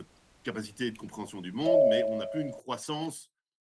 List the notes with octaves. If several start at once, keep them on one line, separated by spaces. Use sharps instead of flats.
C#5 D#5 E5